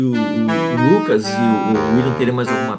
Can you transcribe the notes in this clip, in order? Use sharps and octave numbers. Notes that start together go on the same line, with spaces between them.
D4
E3
D#4
G3
D#2
C3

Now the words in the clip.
o, o Lucas e o, o William teriam mais alguma